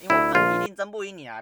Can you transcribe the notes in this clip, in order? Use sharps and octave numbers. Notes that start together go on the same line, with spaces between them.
D2 E4
A#1 F4